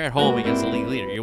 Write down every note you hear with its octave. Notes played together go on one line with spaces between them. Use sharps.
G#3 A#3 F#4 B4 F#5
G3 A#3 C4 E4
B4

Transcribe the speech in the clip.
at home against the league leader. You